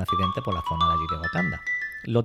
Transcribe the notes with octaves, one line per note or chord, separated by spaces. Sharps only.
D6
C#6
C#6
B5
D6
E6
A6
B6
B6
A6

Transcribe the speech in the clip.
accidente por la zona de allí de Wakanda. Lo